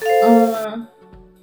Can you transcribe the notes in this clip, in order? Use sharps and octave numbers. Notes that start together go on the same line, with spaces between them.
A4 C5 F5